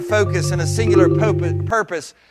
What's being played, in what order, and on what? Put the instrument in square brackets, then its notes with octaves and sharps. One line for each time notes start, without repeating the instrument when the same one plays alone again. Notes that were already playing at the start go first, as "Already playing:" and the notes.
Already playing: [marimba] F4
G2
D3
D3
G2
G2
F4
D3 E4 G4
D3
G2
G2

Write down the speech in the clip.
focus and a singular purpose